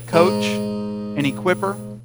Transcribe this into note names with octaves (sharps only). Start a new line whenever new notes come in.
G#2 D#4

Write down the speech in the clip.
coach, an equiper,